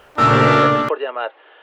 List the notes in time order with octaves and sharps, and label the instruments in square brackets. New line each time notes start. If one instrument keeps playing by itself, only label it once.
[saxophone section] F#2 A#4 [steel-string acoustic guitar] A#2 C#3 A3 [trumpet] D4 [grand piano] E6